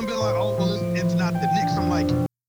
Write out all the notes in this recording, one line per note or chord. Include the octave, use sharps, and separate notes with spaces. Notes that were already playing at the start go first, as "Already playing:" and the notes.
C5
A2
F3
D7
E3
G5
D4
F2
B2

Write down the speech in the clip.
can be like, oh well, it's it's not the Knicks. I'm like,